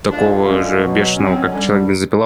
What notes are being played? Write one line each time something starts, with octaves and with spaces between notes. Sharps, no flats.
D3 F3 G#3 D4
D3 F3 G#3 C#4
B2 F#3
B2 F#3 C#4
C4
C#4
D3 G3 C#4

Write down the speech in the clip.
такого же бешеного, как «Человек-бензопила»,